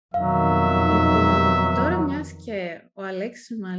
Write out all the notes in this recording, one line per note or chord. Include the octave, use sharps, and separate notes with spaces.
F2 B2 D#3 F#3 E5 F5